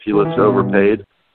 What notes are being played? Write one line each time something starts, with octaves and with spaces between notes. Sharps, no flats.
D#3
E3
B2
B2
G2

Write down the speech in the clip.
He looks overpaid,